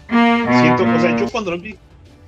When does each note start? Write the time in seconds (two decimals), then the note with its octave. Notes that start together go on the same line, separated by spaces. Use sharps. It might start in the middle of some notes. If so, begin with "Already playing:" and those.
0.12 A#3
0.47 B2
0.82 A#2